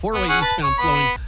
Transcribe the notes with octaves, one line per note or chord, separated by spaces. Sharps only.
B3
C#4 G#4 F#5
B4 A5
C#5
B3 B5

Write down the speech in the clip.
408 eastbound slowing